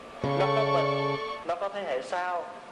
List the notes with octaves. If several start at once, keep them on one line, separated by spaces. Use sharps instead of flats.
C#3 A4 D5 C#6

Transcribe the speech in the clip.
nó có mình nó có thế hệ sau